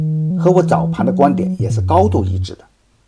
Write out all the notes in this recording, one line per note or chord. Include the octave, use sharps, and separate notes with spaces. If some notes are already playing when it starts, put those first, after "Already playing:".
Already playing: D#3
F#3
E3
F#3
A2
A2
F#2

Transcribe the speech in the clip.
和我早盘的观点也是高度一致的。